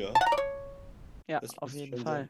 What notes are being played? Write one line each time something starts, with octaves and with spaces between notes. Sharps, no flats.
A5
F#5
A#5
D5
C#5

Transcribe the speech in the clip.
ja. Ja, Das auf muss jeden schon Fall.